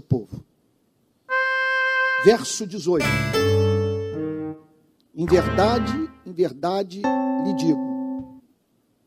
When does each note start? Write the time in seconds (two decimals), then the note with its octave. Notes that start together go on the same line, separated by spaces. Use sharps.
1.31 C5
3.00 C#2 A2 D4 E4
3.34 G2 C#4 A4
4.14 D#3
5.28 D#2 A2 G#3 C4
7.04 C4 C#5 A5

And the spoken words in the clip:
povo. Verso 18. Em verdade, em verdade lhe digo.